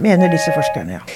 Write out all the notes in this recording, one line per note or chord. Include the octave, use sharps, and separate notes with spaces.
C#5 D#5 G#5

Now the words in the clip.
Mener disse forskerne, ja.